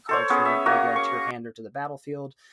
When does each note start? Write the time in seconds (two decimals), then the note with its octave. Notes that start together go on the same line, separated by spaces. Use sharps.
0.09 A4 C5 C#5
0.30 B3 C#4 G#4
0.45 E5
0.66 A#3 F#4 C#5 D#6
0.96 C#6